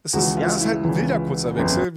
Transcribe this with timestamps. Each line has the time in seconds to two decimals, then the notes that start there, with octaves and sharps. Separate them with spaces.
0.13 C#2 C#3 E3 F#4
0.37 F4
0.61 E4
0.84 C#2 C#3 E3
1.56 G1 F2 C#3